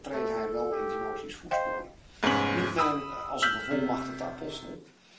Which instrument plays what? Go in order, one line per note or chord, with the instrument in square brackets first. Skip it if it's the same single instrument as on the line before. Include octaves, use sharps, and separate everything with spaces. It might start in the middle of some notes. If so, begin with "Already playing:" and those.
[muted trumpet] A3 [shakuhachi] A4
[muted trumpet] G4
[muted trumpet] C5 [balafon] D#5 F5 G5
[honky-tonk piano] F1 G#2 B3 C#4 F#7
B5 D#6 E6
E6 F6 G6 B6 F#7
C3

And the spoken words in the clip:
treedt hij wel in Timotheus voetsporen. Niet met een, als een gevolmachtigde apostel,